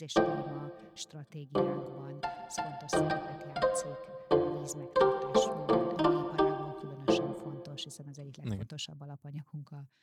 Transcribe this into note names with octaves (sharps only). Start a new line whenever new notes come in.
A2 F3 D#5 G5
G2 F3
F5 A5
F5 A5
F2 D#3 D#5 G5
D#5 G5
F5
C5 D#5
F2 D3 F3
C5
G4 A#4
A3 C4
A2 F3 A#3
D#4
D4 F4
D#4 G4
A2 F3